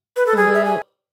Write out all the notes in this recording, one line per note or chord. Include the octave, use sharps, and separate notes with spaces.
B4
A4
G#4
E5
G#5